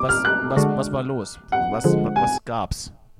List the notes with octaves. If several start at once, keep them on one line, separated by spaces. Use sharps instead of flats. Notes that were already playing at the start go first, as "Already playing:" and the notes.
Already playing: D6
F6
F#6
D3 G#3 D4 F#4
F#5
D3 F3 G#3
G#5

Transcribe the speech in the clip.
Was, was, was war los? Was, was, was gab's?